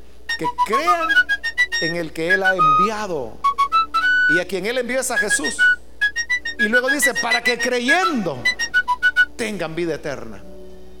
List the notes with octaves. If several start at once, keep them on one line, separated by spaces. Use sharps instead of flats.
A#6
B5
B5
C#6
D#6
E6
G#6
F#6
G#6
A#6
B6
A#6
G#6
F#6
D#6
C#6
C#6
E6
E6
F#6
G#6
G#6
A#6
F#6
G#6
A#6
B6
A#6
G#6
F#6
G#6
B6
A#6
B6
B6
A#6
G#6
E6
B6
A#6
F#6
B5
F#6
F#6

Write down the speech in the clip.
que crean en el que Él ha enviado. Y a quien Él envió es a Jesús. Y luego dice, para que creyendo tengan vida eterna.